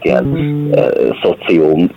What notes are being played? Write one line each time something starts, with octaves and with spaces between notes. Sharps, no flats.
F#3
C#3
E3
D3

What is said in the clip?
ilyen szoció,